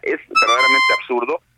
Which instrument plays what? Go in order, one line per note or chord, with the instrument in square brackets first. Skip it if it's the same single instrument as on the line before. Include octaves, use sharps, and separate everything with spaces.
[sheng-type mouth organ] E6
D6
C6